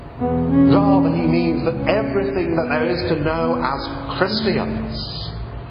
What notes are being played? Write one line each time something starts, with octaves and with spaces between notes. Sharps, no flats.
E2 B2 B3
C#4
C#4
B3
C#2 B2
C#4
B3
E2 C#3
B3
C#4
E2 B2
A3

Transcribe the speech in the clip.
Rather, he means that everything that there is to know as Christians,